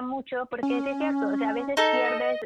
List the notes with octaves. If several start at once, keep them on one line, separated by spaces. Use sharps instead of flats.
C#4
D#4 A4
D#5